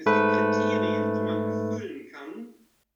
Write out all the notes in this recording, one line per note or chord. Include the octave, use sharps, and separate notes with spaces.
G#2 A3 B4